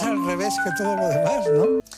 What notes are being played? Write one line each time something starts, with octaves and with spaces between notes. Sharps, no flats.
C#4
C6
G5
F#6
G6
A5
E5
D5
A#5
A4
C4